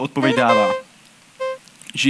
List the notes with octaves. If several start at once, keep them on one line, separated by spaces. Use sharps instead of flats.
D#4
A#4
C5
C5
C5